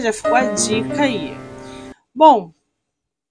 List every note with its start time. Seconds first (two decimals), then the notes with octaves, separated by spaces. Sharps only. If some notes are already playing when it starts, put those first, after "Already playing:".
0.24 D4 D#5
0.40 G#3
0.57 A#2
0.72 C3
0.90 D4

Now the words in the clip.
Já ficou a dica aí. Bom,